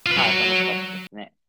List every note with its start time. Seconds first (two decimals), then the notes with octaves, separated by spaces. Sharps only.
0.06 F4
0.11 B4
0.16 F#3